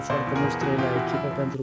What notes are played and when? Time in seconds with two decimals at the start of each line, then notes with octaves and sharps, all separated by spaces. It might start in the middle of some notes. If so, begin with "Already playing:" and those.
Already playing: C#2
0.10 B2 C5 D5
0.27 E2
0.35 G#4 A#4
0.44 B2
0.61 E2 F#4 G#4
0.78 B2 F4 G4
0.95 E2 E4 F#4
1.07 F4
1.13 F#2 E4
1.30 F3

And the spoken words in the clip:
foarte mulți străini la echipe, pentru